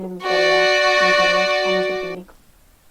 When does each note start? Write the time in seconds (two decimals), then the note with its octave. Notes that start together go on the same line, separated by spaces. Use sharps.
0.23 F#4 D5